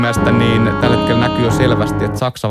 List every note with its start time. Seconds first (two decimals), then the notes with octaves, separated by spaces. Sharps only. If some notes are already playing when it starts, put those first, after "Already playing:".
Already playing: C#4
0.16 G1 G2 F3 G#3
0.82 F2 C#3 G#3 D#4
1.48 G#1 G2 D#3 G#3 C#4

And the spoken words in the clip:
mielestä niin tällä hetkellä näkyy jo selvästi, että Saksa